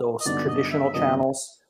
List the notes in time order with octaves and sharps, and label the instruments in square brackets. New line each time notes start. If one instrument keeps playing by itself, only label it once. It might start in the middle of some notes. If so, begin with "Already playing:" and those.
[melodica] D#5
[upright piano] G2 D3 F#3 B3 D#4 [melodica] D5
[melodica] D#5
E5
[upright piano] G2 D3 F#3 B3 D#4 [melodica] D#5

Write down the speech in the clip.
those traditional channels